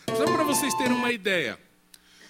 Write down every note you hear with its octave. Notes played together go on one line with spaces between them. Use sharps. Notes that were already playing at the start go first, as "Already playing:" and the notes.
A3
F4
A5
B3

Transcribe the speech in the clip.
Só para vocês terem uma ideia.